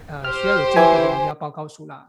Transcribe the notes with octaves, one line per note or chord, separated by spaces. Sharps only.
G4 C5 F6
E3 G#5